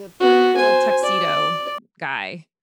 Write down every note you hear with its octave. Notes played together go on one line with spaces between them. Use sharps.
B3 F#4
C5 G#5
D5